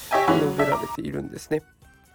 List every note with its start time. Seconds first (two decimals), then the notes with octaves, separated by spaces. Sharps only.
0.11 G4 C#5 D#5 E5 G5 G#5
0.27 E3 G#3 C#4 E4 F#4
0.42 F#3
0.58 D4 E5
0.72 A#5 D6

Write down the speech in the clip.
述べられているんですね。